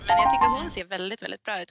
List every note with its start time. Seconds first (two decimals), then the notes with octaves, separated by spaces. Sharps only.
0.09 F5 A5
0.19 C6
0.25 G5 A#5
0.41 A5 C6